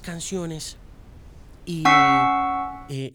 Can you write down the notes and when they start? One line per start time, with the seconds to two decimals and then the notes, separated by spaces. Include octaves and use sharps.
1.85 C#4 F#5 C#6 E6 B6 C7